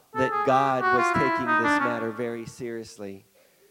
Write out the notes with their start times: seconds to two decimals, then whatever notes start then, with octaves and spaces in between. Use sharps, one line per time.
0.15 A4
0.31 G#4
0.48 G4
0.81 F#4
0.98 F4
1.14 E4
1.47 D#4
1.64 D4
1.80 C#4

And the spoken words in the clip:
that God was taking this matter very seriously.